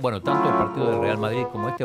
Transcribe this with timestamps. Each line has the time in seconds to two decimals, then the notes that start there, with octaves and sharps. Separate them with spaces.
0.25 F#3 A3 C#4 E4 F4
0.72 A#2 C#3
1.14 C#3
1.29 B3
1.56 F4